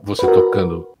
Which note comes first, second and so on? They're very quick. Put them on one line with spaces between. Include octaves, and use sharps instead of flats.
B4 F#4 A#4